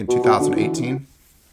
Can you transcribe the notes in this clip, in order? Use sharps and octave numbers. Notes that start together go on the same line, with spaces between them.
B2
B2
D3
E3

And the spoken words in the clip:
in 2018,